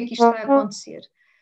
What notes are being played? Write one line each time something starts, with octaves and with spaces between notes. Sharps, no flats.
A#3
C#4